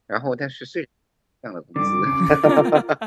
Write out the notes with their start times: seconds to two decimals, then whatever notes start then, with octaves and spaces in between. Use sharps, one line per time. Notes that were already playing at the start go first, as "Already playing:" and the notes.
1.76 G2 D3 D6
2.07 C#3
2.44 F4 A#4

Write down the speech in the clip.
然后但是虽降了工资，